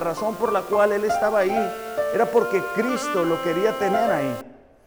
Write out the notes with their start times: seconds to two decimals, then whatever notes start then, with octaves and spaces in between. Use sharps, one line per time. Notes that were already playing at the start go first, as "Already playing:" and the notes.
Already playing: D4
0.17 C6
0.31 F3
0.40 G3
0.45 F3 D6
0.73 A3 C6
1.09 F5
1.14 G5
1.22 G4
1.31 F4
1.39 D4
1.48 C4 G5
1.56 A3 F5
1.98 D5
2.40 F4
2.82 F4
2.89 D4
2.96 C4
3.03 D4
3.16 D4
3.23 C4
3.81 G5
3.94 F5
4.07 D5